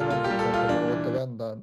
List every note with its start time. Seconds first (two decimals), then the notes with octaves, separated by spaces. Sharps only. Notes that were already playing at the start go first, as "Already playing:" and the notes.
Already playing: A#2 G3 A#3 F4 A4
0.10 A#3 F4
0.24 G4
0.30 G3
0.39 A4
0.50 A#2 F4
0.68 E3 D4
0.88 E3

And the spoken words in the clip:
är någonting som kommer att återvända